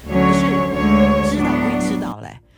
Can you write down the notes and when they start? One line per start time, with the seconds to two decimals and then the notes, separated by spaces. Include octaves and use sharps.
0.09 D2 D3 F#3 C#4 C#5
0.72 D2 D3 G#3 C#5
1.34 A2 F#3 B3 D4